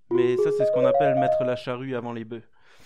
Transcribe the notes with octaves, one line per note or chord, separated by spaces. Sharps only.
F4
F#4
G#4
D#5
B4
C#5
F5
D#5
F5
D#5